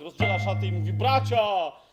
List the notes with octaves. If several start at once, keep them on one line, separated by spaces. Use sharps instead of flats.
G#2 F5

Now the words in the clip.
Rozdziela szaty i mówi, bracia,